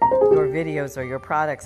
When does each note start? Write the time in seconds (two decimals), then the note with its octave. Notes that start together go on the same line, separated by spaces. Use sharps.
0.02 A#5
0.11 C5
0.21 G#4
0.31 G4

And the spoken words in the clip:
your videos or your products